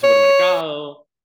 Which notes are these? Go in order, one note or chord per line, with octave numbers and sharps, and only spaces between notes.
C#5